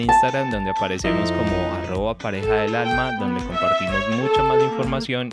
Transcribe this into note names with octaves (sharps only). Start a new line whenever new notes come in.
A5
F2 F3 D#4 E4
A4
G5
B3
E5
C#5
A4
A#3